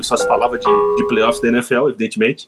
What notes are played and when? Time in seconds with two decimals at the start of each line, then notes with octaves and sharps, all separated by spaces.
0.20 B4 G5
0.65 G#4 G5 G#5 B5 C#6 D6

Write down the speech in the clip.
e só se falava de, de playoffs da NFL, evidentemente.